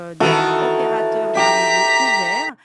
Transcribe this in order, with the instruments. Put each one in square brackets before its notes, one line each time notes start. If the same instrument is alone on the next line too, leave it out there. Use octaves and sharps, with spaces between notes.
[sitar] D#3 E3 E4 [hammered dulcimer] F#4 A4 F#5
[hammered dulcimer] G4 G5 [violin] A#5 B6